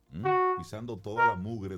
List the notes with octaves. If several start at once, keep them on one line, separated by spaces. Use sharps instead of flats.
F#4
A#4